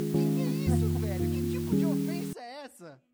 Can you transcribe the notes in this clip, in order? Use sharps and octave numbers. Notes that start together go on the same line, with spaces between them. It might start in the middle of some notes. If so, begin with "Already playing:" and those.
Already playing: D#3 G#3 C#4 F4 G#4
D#3 G#3 C#4 F4 G#4
F2 D#3 A#3 F4
F2 D#3 A#3 F4
D#3 G3 C#4 G#4